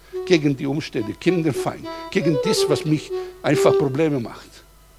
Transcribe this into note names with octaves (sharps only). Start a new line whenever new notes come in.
F#4
E4
F#4
F#4
E4
C#5
B4
A4
G4
F#4
F#4
G4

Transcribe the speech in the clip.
gegen die Umstände, gegen den Feind, gegen das, was mich einfach Probleme macht.